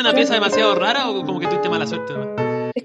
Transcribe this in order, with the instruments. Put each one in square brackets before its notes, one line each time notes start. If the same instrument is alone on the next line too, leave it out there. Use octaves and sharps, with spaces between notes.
[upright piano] D4 [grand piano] D5
[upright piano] G#3
[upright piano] D4 [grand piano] C5
[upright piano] D4
C4
D3
[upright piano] D4 [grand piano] G#4
[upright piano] A2
B4
G#3
[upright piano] B2 [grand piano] A4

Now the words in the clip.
una pieza demasiado rara o como que tuviste mala suerte Es